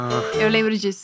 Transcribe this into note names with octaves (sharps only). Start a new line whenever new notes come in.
A3 C5 D5
D#2 G4 A4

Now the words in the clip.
Ah, Eu lembro disso.